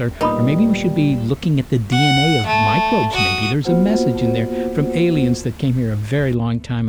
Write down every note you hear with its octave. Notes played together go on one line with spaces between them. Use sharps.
A#2 G3 B3 D#4 A#4 B5 D#6
F#5
A3
F#4 D#6
A#3 B3 F4 F#4 C5 F#5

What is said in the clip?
Or, or maybe we should be looking at the DNA of microbes. Maybe there's a message in there from aliens that came here a very long time